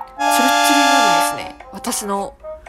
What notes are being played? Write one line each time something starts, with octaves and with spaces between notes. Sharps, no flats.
D4 F5 G#5